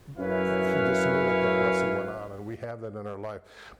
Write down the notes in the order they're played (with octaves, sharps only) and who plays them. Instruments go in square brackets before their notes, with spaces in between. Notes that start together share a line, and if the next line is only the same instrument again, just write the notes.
[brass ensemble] F#2 C#4 E4 B4 C#5 F5